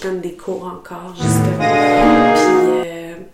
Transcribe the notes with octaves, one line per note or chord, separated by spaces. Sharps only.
D#2 A2 B3
B2 D3 G#3 F5 D#6 A#6 D#7
A#3 D#4 G#4
F#4